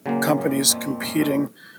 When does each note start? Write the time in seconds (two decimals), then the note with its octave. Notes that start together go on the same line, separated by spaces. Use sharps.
0.06 A#2 C#3 F#3 A#3
0.38 F#2
0.69 F2
1.01 F#2
1.19 F2